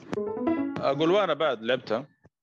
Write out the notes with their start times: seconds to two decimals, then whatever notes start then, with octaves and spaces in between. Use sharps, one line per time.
0.16 G#3
0.27 A4
0.37 B3
0.47 E4
0.57 C#4